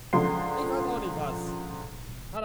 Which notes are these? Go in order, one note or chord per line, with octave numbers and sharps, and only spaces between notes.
C#2 D3 F3 C6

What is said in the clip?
ich weiß auch nicht was. Hat